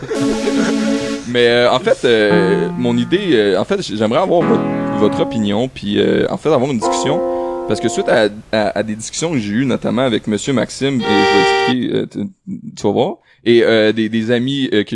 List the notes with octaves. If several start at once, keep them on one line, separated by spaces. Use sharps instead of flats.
A3 C#4
F3
B2 E3 G#3 C#4
C4 F4 A#4 B4
G4 A#4